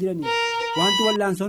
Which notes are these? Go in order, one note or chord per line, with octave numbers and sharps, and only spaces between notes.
A#4
B5